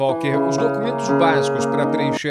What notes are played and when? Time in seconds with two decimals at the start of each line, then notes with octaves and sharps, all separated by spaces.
0.09 E3
0.34 C#3
0.58 C#3
0.83 A#3
1.08 C#3
1.33 C#3
1.58 A#3
1.83 D#4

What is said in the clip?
Walker, os documentos básicos para preencher